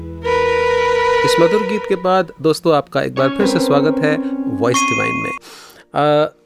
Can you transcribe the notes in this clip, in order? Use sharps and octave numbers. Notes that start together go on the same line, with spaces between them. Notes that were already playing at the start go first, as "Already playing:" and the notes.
A#4 B4
C#4 C#5
C4 A#4 B4
C#6 C7 D#7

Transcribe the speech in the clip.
इस मधुर गीत के बाद दोस्तों आपका एक बार फिर से स्वागत है वॉइस डिवाइन में। आ,